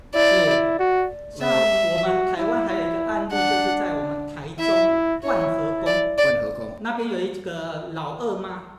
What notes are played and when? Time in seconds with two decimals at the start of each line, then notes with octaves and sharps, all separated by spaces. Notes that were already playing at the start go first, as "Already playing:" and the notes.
0.14 E4 D5
0.46 E4
0.79 F#4
1.42 E5
2.05 F#4
2.37 E4
2.69 E4
3.32 D4 F#5
4.59 E4 E5
5.23 E4 C#5
5.86 D5
6.18 D5